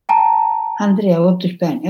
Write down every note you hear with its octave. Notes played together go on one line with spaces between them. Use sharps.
G5 A5 A#5